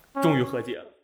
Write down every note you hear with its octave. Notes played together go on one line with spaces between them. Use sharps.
C#4